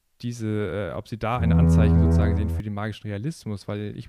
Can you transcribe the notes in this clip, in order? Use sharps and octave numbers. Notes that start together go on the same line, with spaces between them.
E2